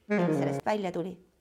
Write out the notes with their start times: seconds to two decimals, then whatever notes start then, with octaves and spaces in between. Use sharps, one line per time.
0.10 G#3
0.19 F3
0.27 D#3
0.35 C#3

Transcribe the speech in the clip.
ja mis sellest välja tuli?